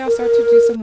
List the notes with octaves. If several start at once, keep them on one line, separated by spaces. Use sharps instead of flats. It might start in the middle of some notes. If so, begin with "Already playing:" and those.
A#4